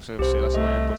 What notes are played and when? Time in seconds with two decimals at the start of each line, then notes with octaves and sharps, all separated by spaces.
0.19 C2 G4 C5
0.54 A3 D#5